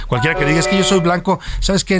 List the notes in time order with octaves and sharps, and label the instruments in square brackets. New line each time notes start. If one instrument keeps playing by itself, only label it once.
[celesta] F#5 B5 F#6
[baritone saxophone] F#3 [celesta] G#4 C#5
[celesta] D5 B6 D7